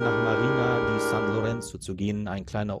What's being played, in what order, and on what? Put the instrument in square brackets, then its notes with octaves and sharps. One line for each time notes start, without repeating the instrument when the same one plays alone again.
[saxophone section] A2 G#3 D4 G4 A#4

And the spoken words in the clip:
nach Marina di San Lorenzo zu gehen, ein kleiner